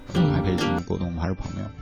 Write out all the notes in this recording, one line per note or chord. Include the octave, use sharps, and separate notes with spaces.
G3 A#3 D4
G3 A#3 D4